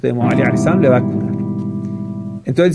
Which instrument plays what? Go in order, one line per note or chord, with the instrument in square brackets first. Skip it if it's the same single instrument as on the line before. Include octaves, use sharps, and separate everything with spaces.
[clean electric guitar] G#2 B2 D#3 G3 E4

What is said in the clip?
de Ali, Ali le va a curar. Entonces